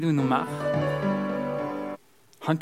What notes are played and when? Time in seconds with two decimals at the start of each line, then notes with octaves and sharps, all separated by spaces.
0.18 B3 A4
0.39 B4
0.47 D3
0.60 D5
0.74 D2
0.81 C#5
1.02 G3
1.29 B3
1.58 D3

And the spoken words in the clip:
dem noe mer. Han